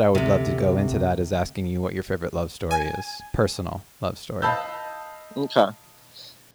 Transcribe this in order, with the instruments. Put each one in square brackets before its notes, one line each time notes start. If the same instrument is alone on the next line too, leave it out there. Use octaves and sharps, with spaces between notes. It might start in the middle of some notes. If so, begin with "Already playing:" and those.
[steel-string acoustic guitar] D2 C3
[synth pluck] G#5
[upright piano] D#5 F5 A5 B5 E6 G6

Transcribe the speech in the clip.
I would love to go into that is asking you what your favorite love story is, personal love story. Okay.